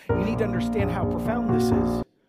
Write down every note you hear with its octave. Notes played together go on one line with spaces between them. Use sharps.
A#1 A#4
A#2
A#2
A#1
A#1
A#2
A#2 F#4
A#1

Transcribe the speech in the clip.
You need to understand how profound this is.